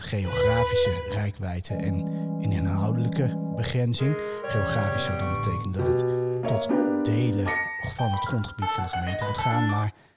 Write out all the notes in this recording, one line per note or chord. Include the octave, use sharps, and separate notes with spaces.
D#2 B4
E3 G3 G#3 C#4
G#3 A#4
A#2 C#3 E3 G3 C#5
B3
A1 D3 C#6
B2 G4
A#3 C#5 E5
A#3 B3 D4 G4 B4
A5 D6 A#6 C#7
G5
B5
F6
A4
F#5
F#5
D#5
B4
A4
D4
D6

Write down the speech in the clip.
geografische rijkwijde en een inhoudelijke begrenzing. Geografisch zou dan betekenen dat het tot delen van het grondgebied van de gemeente moet gaan. Maar